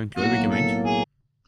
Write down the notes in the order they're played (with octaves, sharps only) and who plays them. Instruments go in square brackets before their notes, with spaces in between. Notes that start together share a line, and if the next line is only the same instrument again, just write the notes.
[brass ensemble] B1 A2 F#3 A#3 [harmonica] F#4
[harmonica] A4
G#4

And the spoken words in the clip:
ein gläubiger Mensch?